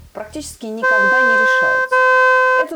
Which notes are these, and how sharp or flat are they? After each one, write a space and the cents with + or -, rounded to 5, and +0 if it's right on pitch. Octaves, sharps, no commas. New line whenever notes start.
C5 -20
C5 -35